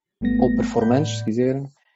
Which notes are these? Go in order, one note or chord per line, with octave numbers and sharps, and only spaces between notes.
G#1 G3 A3 B3 A#6
A2 A#4 D5 F#5 B5 G6